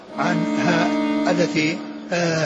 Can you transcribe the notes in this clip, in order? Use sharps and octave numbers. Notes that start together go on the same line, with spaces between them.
A3 D4 D#4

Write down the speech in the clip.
عن التي آه،